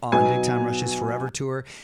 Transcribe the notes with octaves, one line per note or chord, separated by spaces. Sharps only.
B2 F#3 B3 D#4 G#5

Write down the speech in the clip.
on Big Time Rush's Forever Tour